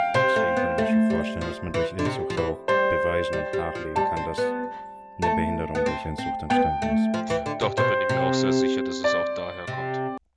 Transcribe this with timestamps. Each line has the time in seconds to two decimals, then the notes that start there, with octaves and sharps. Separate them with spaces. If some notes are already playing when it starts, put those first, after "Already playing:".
Already playing: F5 G5
0.14 C3 C5
0.36 A3
0.57 B3
0.78 A3
1.10 G3
1.41 F3
1.74 E3
1.99 D3
2.05 C3
2.30 F3
2.37 E3
2.68 G3 C5
3.33 G3
3.53 G3
3.75 F3
3.96 G3 A5
4.17 C4
4.38 B3
5.22 A3 A5
5.75 B3
5.86 C4
6.18 C4
6.50 B3 G5
6.82 A3
7.14 F3
7.30 E3
7.46 D3
7.61 C3
7.78 B2 C5
8.09 C3
9.04 D5
9.67 C3